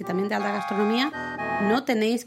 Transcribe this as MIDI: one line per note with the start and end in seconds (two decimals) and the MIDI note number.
0.02 0.27 46
0.02 0.27 67
0.39 1.08 77
0.39 1.08 79
0.39 1.08 80
0.39 1.08 85
0.39 1.08 87
1.13 1.35 40
1.13 1.35 47
1.13 1.35 62
1.13 1.35 75
1.13 1.35 91
1.38 1.75 41
1.38 1.75 47
1.38 1.75 52
1.38 1.75 57
1.38 1.75 75
1.38 1.75 80